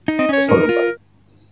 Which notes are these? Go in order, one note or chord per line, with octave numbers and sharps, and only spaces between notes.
D#4
C4 D#5
C#4 C#5
D#4 A#4
F4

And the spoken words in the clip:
pero solo en parte.